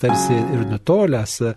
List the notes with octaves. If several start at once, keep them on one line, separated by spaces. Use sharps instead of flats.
C#3 F#3 G#5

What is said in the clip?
tarsi ir nutolęs,